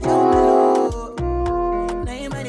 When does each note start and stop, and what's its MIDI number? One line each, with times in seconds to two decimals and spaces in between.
0.03 0.86 60
0.03 0.86 64
0.03 0.86 66
0.03 0.86 68
1.16 2.03 65